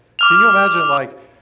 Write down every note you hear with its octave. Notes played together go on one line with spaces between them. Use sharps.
D6 F6 F7